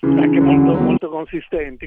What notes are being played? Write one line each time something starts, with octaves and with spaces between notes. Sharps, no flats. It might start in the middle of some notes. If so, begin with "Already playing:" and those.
C#3 E3 C#4
D4
C#4
E3
D3 F#3
F#3
E3 G3 B3